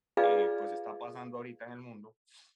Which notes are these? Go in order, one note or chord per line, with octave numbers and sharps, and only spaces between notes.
F4 G#4 B4 D5 D#5 F5